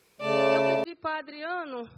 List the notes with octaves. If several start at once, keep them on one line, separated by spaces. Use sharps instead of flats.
C#3 A3 D5 A5